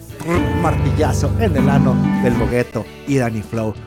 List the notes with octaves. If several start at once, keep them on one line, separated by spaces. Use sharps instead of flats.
F2 A#2 D4
G1 D2
F2 D3 G3 B3
G3 D4
C2 B3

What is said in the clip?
Martillazo en el ano del Bogueto y Danny Flow.